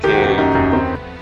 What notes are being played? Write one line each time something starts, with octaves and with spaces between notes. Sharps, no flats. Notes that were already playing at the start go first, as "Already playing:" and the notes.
D#3 G4
F#4
F#2 G4
F#2 D#4
F#2
D#3 C4